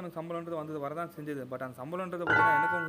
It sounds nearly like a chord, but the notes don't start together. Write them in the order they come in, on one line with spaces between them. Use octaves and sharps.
F6 F#6 B6 A5 C#6